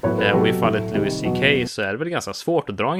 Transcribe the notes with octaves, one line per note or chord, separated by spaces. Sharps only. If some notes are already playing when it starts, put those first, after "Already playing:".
A2 F#3 B3 B4 C#5
A4 B4
C2 B2 F#3 G4 A4
A2 F#3 A3
C2 C3 D#3 G3
E2 B2 F#3